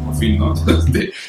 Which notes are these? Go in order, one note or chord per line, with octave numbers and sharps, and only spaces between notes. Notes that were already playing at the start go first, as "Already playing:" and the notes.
Already playing: D2 B3
E2
E2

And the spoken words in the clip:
por fin, ¿no? este,